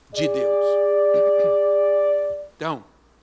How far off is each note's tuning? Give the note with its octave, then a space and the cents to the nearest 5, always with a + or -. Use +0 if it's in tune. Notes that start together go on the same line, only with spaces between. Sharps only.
G#4 -35 D5 +0